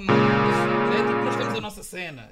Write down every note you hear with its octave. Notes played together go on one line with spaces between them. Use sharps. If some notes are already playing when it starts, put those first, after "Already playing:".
A#2 C#3 G#3